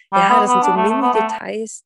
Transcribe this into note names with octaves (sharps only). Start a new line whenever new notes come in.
G3
B3
B3
D4
A3
A3
B3
A3